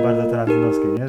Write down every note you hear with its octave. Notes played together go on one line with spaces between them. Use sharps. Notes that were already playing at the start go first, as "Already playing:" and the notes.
Already playing: A#3 F4 A#4 D#5
D#4 G4 A#4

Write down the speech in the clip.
bardzo tarantinowskie, nie?